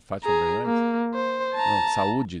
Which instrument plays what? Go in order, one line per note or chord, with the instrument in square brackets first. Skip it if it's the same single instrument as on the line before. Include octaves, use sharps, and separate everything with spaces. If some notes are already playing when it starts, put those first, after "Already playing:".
[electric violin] G#4 A#5
A#3
C5
A5 A#5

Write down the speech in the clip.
Fátima Bernardes? Não, saúde,